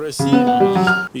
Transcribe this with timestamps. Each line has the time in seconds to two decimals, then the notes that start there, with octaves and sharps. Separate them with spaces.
0.19 C#3
0.32 B3
0.47 F#5
0.60 G3
0.75 F#3
0.87 F6